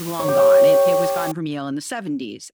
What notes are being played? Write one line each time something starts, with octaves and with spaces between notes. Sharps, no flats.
C#5
G4
G5